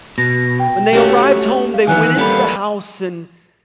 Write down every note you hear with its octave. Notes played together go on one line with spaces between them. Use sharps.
B2 A#6
G5
A3 C#4 F#4 G4
F5
D#3 E3 B3 G#5 F#6
G3 A#3 B3 A4 B5